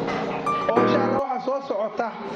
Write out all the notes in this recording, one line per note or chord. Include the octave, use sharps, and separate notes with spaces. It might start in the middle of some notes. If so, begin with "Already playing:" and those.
Already playing: C#3 E3 G3 A#3
D6
D6
A#2 G3 B3 D#4 D6